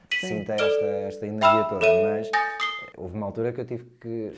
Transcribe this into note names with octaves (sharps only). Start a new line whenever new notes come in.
B6 D#7 F#7
A4 D5 F6 D7 G7
E5 G5 B5 E6 F6 E7
A4 C#5 E5 D#7
G#5 D#6 G6 A6 A#6
D#6 C7 G7